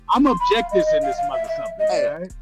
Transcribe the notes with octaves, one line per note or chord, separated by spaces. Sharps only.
C6
B5
F5
D#5
D#5
F5
F5
E5
E5
D#5
D5